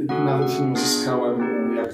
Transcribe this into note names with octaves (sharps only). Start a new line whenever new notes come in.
A3 C#4 F#4 A4 F#5
F#5
B3 D4 F4 G#4
C4 D#4 G4